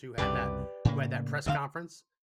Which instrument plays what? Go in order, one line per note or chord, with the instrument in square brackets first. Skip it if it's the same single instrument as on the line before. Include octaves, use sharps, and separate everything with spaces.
[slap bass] C2 F#2 C#3 [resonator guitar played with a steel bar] G4 B4 D5
[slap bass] A2 C#3 A#3
[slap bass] D2 D3 [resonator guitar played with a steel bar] C4 D#5 F5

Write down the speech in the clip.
who had that who had that press conference